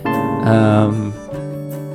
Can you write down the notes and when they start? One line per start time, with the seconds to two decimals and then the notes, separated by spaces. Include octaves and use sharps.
0.05 A2 C#3 A#3 A5 C6